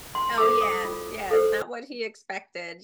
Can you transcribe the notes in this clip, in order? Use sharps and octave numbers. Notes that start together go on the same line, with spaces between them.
C6
A4 C5 D6
D#6
F4
A4 C5